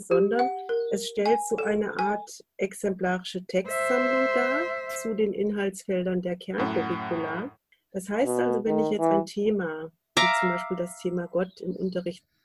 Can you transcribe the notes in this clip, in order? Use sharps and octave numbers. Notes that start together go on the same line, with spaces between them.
G4
F#5
A#4
G#5
A4
G#5
C5 E5
F#2 A2 F#5
B2
D#3
E3
E5 F5 A#5 D6